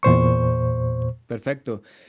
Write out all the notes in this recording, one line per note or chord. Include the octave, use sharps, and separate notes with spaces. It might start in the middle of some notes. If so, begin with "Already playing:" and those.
E2 A#2 C5 C#6